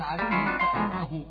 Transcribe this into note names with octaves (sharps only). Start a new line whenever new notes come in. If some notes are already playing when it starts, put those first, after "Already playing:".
G3 A#3
D#3 B3 C#4 E4 F4
B3 C4 D4 D#4 F4 F#4
F5 C6
B2 D3 E3 F3 G#3
F#2 D#3 F#3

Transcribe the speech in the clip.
عليهم كأنه